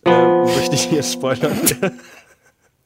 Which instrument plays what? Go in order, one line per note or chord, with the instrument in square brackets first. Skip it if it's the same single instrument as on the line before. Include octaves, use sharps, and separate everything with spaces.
[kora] F3 B3